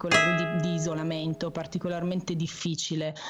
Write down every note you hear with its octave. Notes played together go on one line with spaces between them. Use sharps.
G#4 E5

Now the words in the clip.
di, di, isolamento particolarmente difficile,